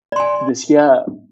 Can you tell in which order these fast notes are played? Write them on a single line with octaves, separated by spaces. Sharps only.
D5 C6 G#5